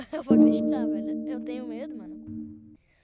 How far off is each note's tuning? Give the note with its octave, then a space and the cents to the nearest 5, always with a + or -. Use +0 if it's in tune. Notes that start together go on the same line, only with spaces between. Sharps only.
A3 +40 D#4 -35